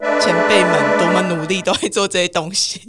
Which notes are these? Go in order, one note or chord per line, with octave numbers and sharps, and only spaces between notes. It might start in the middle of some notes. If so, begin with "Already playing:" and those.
G#3 A3 D4 B4 D5 E5